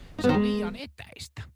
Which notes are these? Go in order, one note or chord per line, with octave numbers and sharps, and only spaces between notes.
D#4
B3
D#3
G#3